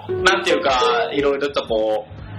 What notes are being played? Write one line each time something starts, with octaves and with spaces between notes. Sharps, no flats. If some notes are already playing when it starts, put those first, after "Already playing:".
F#4
F4
C5
A#4
G#4